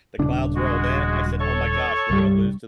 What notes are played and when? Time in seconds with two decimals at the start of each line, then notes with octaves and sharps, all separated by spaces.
0.19 D#1 C#3 D4
0.55 G#3 F#4
1.39 A4 C#5 C#6
2.10 C2 G2 G3